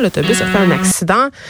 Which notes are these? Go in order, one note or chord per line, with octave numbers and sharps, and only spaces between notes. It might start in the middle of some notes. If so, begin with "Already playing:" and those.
F#3